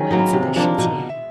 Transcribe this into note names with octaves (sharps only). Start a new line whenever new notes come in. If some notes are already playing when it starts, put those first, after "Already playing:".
Already playing: D#3 C#4 G#4
F#3 A#3 D#4
C3
F3 A#3 D4
B2 D#4